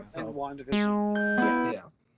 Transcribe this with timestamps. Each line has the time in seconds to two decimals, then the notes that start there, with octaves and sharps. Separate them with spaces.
0.72 G#3
1.15 G6
1.37 B3 E4